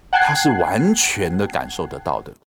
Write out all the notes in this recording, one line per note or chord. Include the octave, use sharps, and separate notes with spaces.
F#5 G5 A5 F#6 G#6 C7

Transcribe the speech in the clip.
他是完全的感受得到的。